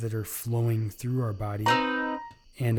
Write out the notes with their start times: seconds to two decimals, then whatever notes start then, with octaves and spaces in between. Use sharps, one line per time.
1.66 C4 D#4 B4 A#5